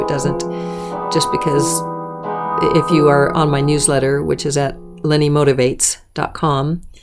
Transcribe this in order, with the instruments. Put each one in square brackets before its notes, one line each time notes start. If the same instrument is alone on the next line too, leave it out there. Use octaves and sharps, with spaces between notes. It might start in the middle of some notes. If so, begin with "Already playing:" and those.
Already playing: [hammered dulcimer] E3 G#3 C4
[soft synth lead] F3
[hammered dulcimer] D#3 G3 B3 D#4
[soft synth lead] E3
[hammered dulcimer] G#3 B3 D#4 G4
[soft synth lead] F3